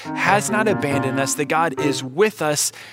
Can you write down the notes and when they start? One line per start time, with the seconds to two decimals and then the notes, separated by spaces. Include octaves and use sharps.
0.05 D#3 C4
0.27 C#3
0.48 C3 A#3
0.60 C4
0.69 A#2
0.73 A#3
0.91 A#2 C4
1.03 C4
1.12 C#4
1.35 C4
1.56 C4
1.77 C3 D#4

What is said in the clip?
has not abandoned us, that God is with us,